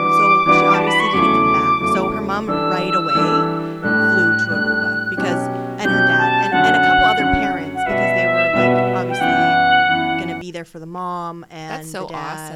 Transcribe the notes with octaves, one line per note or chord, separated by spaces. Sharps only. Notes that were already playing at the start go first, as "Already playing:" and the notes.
Already playing: E3 G3 D4 F#4 B4 D6
E3 G3 D4 F#4 B4
A5
B5
C#6
E2 C#3 F#3 A3 E4 D6
E2 C#3 F#3 A3 E4
E3 G3 D4 A4 E6
E3 G3 D4 A4
A2 G3 D4 A4 F#6
A2 G3 D4 A4
B2 F#3 C#4 G4
B2 F#3 C#4 G4 G6
A5
F#2 D3 F#3 C#4 F#4 F#5
F#2 D3 F#3 C#4 F#4
F#5
B2 G3 B3 F#4 B4 E5
B2 G3 B3 F#4 B4
G5
F#2 E3 B3 E4 F#5
F#2 E3 B3 E4